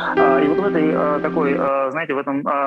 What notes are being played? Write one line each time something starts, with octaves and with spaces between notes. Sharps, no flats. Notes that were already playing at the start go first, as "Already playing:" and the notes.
Already playing: F3 C4 D#4
G4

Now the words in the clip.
И вот в этой такой, знаете, в этом